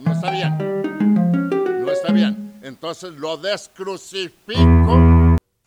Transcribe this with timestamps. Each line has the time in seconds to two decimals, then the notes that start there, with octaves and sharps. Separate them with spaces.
0.06 E3
0.28 G5
0.43 D#3
0.60 G3
0.84 D#4
1.00 G#3
1.16 F3
1.34 C#4
1.52 G4
1.66 F#4
1.87 C#5
2.09 G#3
4.54 E2
4.88 E2